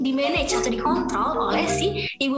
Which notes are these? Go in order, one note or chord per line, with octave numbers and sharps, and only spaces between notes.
F5 A#5
F#4 A4 G#5 E6
G3 A3 B3 C4 E4 F4
A#4
G3 G#3 D#4 C5 F5 G5
D#2 C#3 G4 F5 G#6